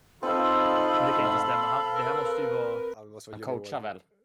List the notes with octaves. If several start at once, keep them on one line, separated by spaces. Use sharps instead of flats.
C4 D#4 F4 A4 F5 B5 E6
A#4 B4